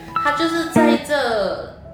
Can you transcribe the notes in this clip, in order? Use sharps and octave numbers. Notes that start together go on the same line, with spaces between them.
E6
A#3 D#4 F4